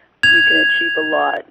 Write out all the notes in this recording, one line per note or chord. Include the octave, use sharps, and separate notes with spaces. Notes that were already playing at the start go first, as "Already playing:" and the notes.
G#6 F7